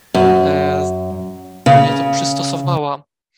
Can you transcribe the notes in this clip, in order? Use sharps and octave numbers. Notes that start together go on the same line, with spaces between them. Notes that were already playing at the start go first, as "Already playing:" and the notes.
F#2
C#3